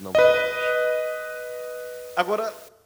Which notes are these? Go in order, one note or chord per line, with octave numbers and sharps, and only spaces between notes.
B4 D#5